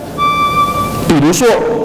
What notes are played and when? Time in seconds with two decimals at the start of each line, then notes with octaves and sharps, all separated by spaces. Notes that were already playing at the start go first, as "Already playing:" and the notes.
0.19 D6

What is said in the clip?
比如说，